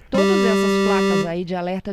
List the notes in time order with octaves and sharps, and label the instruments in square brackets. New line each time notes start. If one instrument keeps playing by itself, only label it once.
[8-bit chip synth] G3 G4